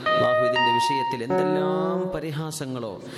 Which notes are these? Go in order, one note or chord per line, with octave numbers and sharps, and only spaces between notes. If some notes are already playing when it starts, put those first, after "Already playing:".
D#5
A#5
F#3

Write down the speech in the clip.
അള്ളാഹു ഇതിന്റെ വിഷയത്തിൽ എന്തെല്ലാം പരിഹാസങ്ങളോ